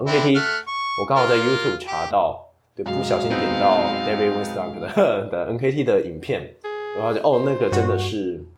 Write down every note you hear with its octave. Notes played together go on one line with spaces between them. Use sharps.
D3 C4 E4
A3 F#5 F6
C#6
A#3 F4
G4
F#2 B2 G#3 F5
B3 C4 D#4
G#4
C5
G2 F#4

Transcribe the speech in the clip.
NKT，我刚好在 YouTube 查到，对，不小心点到 David Winstock 的 的 NKT 的影片，然后就哦，那个真的是